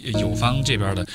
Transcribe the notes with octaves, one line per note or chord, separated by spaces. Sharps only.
A1 A2 F3 D#4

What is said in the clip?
友方这边的。